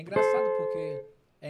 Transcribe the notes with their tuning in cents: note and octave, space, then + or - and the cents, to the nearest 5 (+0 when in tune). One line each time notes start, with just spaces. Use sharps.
A4 -30 C5 +0